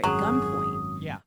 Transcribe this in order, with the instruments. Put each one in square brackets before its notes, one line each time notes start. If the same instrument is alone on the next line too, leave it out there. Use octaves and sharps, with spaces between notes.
[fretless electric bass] G#1 F#2 [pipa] F#3 [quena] G#4
[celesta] D#6